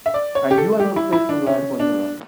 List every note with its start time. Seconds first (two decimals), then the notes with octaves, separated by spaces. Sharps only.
0.06 E5
0.14 D5
0.35 C#5
0.51 G4
0.58 A4
0.80 G4
0.96 E4
1.13 E4
1.29 D4
1.47 C#4
1.80 D4